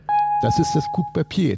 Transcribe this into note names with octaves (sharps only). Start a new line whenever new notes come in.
G#5